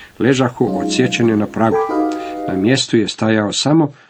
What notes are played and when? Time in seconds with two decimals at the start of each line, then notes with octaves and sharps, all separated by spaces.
0.67 F#3 G#3 C#4 D#4 F4
1.71 A4 G5 G#5 B5 D6
1.89 D#4 F#4 G4 B4 D#5 F5